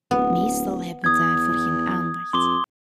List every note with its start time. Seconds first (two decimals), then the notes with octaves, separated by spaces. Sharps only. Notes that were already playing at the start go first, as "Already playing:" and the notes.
0.11 D1 B3
1.04 E2 D#6 G#6
2.33 F2 C6 D6 G7